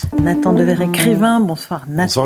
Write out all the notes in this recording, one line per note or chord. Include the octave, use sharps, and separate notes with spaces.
D4
D4
A3
B3
F3
E3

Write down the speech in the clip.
Nathan Dever, écrivain, bonsoir Nathan.